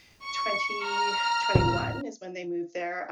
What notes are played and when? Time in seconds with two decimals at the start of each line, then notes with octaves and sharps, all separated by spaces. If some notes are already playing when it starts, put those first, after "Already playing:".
0.22 C#6
0.83 A#5 F6
1.55 A2 C4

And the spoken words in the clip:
2021 is when they moved there.